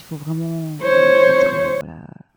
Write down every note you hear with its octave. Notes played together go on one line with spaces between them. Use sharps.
C5 C#5